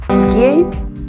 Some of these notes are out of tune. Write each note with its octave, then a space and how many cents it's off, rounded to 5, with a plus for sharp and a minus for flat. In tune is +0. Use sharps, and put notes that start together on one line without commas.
G3 +0 B3 +5 D#5 +0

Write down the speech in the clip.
гей,